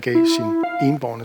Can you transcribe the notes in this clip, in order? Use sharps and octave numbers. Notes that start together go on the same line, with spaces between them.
E4
F5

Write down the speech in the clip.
gav sin enborne